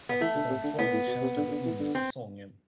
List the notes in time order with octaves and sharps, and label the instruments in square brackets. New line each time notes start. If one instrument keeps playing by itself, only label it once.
[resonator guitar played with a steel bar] B3
[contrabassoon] E3 [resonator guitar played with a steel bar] A3
[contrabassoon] D3
C3
D3
[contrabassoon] A2 [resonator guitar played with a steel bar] B3
[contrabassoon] A2
B2
C3
D3
D3
E3
D3
[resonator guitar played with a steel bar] C4